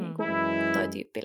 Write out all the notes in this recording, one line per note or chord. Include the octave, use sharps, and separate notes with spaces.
F#2 E3 G#3 E4